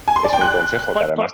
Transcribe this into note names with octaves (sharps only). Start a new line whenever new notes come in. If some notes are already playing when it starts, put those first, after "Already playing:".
G#5
C6
D5
G5
F#6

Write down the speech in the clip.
es un consejo por, que además.